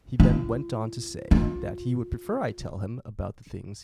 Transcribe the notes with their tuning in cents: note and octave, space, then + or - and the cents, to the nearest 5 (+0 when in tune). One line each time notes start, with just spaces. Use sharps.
F4 -45
F4 +25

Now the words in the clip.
He then went on to say that he would prefer I tell him about the things